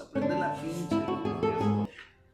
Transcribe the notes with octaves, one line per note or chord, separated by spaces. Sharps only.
C#4
D3 D4
D3
D3 E4
F#4
E2 G#4
A4
G#2 G#4